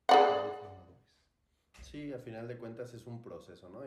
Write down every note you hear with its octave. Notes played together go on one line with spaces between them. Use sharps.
G#4 D5 F#5